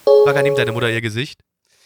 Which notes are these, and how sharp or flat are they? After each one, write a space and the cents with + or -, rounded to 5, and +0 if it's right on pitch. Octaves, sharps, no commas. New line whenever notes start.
G#4 +20 C#5 +0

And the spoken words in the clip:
Wacker, nimm deine Mutter ihr Gesicht.